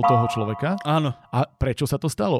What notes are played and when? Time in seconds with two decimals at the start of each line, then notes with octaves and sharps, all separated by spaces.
0.03 F5 A5 B5 C#6 D#6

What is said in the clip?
toho človeka Áno. a prečo sa to stalo.